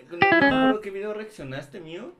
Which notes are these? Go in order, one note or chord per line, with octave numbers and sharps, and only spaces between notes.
G4
E4
C#4
C4